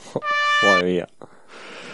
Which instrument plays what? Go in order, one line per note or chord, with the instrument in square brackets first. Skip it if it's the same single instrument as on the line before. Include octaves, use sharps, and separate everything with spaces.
[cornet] D5